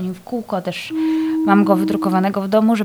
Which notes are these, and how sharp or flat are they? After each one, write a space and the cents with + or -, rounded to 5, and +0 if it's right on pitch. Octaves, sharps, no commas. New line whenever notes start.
D#4 +35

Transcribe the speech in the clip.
nim w kółko, też mam go wydrukowanego w domu, że